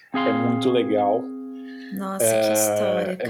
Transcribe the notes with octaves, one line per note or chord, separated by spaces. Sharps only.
C4 G#4 F5 C6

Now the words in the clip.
é muito legal. Nossa, é, que história, cara.